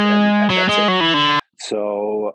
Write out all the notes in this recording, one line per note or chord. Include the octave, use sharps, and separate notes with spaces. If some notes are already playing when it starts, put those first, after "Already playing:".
Already playing: G#3
F#3
G#3
F#3
E3
D3